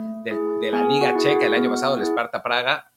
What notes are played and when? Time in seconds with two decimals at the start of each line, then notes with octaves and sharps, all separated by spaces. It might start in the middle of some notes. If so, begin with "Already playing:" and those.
Already playing: A3
0.31 E4 G#4
0.73 B3 G#4 G#5
1.01 F#4 F#5
1.15 E4 G#4
1.29 F#4 F#5
1.57 B3
1.99 E4 G#4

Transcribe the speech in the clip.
de, la Liga Checa el año pasado, el Sparta Praga.